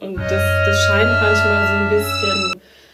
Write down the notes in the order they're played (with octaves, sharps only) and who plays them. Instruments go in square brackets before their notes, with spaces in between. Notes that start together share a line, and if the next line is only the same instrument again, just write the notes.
[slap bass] F#2 [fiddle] C#5 D#5 [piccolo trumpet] F6
[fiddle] D4 E5
[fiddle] C#4 [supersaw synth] E6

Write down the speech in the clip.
Und das, das scheint manchmal so ein bisschen